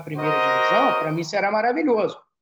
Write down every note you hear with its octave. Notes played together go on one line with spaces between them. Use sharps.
F#4 A#4 C5 D#5